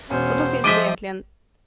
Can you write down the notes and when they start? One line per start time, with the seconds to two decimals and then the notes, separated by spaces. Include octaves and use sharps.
0.10 E1 C#4 C5
0.64 F3 G#3 D#5 E5 D6 D7 D#7